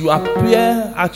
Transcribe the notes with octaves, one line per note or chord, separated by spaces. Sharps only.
F#3
A#4
F#3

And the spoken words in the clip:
you appear at